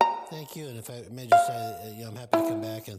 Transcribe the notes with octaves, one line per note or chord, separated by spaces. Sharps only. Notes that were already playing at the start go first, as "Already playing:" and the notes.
A#5
F5
E4